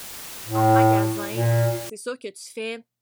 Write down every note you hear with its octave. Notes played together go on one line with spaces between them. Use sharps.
A2
A#2